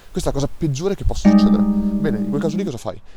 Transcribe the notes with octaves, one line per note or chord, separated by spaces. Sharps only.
G3 G#3 D#4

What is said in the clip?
Questa è la cosa peggiore che possa succedere. Bene, in quel caso lì cosa fai?